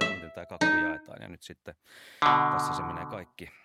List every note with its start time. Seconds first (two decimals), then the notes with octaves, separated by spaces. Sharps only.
0.01 E5
0.61 D#4
2.22 B2 D3